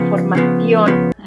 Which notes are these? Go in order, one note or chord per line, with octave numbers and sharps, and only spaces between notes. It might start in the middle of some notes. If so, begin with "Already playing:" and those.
Already playing: C#3 F3 B3
C#3 F3 B3
C#3 F3 B3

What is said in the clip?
formación.